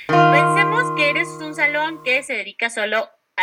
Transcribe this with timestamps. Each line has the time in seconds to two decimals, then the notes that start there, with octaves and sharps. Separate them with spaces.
0.09 D#3 F4